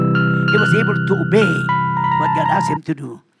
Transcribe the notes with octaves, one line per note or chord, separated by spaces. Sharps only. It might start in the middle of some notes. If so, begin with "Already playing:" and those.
Already playing: C3 E3 G3 E6
F6
F6
F#6
F6
B5
A#5
B5
A#5
A5
A#5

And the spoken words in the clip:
he was able to obey what God asked him to do